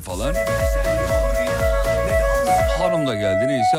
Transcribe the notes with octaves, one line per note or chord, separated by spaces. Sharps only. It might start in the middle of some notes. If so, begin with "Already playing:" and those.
C#5
E5
C#5
E5
C#5
E5
C#5
E5
C#5
E5
C#5
E5
C#5
E5
C#5
E5
C#5
F#5
E5
C#5
E5
E5
E5
F#5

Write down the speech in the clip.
falan. Hanım da geldi neyse